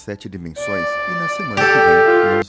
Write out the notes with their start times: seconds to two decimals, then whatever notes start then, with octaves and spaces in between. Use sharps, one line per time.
0.59 D5
1.57 G4 A4
2.06 F4